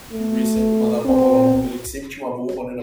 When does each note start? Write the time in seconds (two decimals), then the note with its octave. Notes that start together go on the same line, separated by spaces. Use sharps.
0.12 A3
1.05 C4